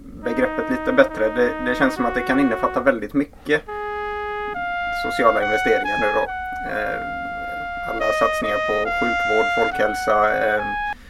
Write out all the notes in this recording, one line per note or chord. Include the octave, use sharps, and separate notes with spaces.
D#4
D#4
F#4
G#4
F5
F#5
G#5
F#5
F5
D#5
D#5
F5
F#5
G#5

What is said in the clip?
begreppet lite bättre. Det, det känns som att det kan innefatta väldigt mycket sociala investeringar nu då. Eh, alla satsningar på sjukvård, folkhälsa, eh,